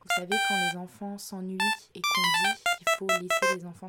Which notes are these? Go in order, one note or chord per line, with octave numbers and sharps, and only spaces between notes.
F5
G5
A5
D6
C6
B5
A5
G5
F5
E5
E5
E5
C5